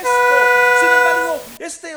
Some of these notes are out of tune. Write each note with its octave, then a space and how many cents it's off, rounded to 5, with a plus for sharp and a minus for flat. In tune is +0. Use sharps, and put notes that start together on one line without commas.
B4 +0 F#5 -30